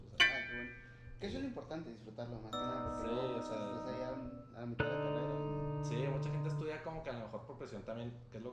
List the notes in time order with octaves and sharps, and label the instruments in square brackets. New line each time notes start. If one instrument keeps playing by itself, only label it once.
[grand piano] G6 A6 B6 C#7 D7 F#7
[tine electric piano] B3 D5 [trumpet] D#4 [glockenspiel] E6
[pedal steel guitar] D3 D#4 A4 D5 F#6